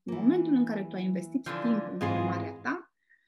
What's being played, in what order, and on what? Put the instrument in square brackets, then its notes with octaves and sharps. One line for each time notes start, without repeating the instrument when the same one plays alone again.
[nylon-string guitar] E3 A#3
[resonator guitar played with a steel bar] D3 E3 F3
[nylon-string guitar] G#2 E3 C4 [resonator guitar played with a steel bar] G#3 F4 G#4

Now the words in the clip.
În momentul în care tu ai investit timp în formarea ta,